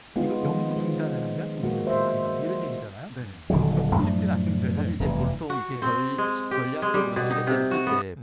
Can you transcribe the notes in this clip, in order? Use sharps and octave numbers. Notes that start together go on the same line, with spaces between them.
G#3 B3 D#4 F4
D#3 F3
G#3
G#3 A#3 F#4
C5 E5
D#1 D3 D#3 F#3
F#2 A2 F3 D4
F1 G2 E3
F#4
C4
G#3
G4
G#3
G3
B2
D#4
C3
F#4
B3